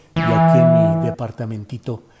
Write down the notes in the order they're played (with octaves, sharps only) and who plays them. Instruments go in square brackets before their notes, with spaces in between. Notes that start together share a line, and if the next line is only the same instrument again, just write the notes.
[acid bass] E3